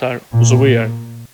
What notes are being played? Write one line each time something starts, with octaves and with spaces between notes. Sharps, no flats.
A#2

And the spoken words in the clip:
her, og så vi er,